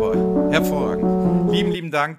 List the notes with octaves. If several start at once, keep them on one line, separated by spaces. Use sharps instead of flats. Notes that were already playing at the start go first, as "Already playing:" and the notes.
Already playing: A3
F#3
D4
F#3
A3
F#3
F3
G#3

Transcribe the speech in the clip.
Vorbei. Hervorragend. Lieben, lieben Dank.